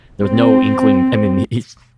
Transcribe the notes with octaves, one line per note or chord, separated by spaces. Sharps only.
C4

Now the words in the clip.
There was no inkling. I mean, his